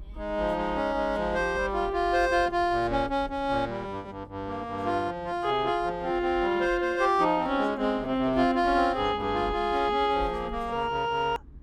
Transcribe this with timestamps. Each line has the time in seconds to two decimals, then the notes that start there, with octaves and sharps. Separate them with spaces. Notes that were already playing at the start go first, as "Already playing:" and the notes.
0.17 G#3 D#4
0.37 F3
0.57 G#3
0.76 C#4
0.95 G#3
1.16 F3
1.34 G4 C5
1.55 G3
1.73 F4
1.93 F4
2.13 C5
2.31 F4
2.52 F4
2.71 A#2
2.91 C#4
3.10 C#4
3.30 C#4
3.49 A#2
3.68 G3
3.88 G2
4.08 G2
4.27 G2
4.47 A#3
4.66 G2
4.85 F4
5.05 F3
5.25 F4
5.43 C3 G#4
5.64 F4
5.83 F3
6.02 C4 F4
6.22 C4
6.41 G3
6.61 C5
6.81 C5
7.00 G4
7.19 F3 D#4
7.38 C4
7.48 C#4
7.58 G#3
7.78 G#3 C4
7.98 C3
8.07 C4
8.17 C3
8.36 C4 F4
8.55 F4
8.65 C#4
8.75 C4
8.95 G2 G#4
9.14 G2
9.24 G#4
9.34 F4
9.53 F4
9.72 C#4
9.92 C#4
10.12 F3
10.30 A#3
10.51 A#3
10.70 C#3 A#4
10.89 C#3
11.09 C#3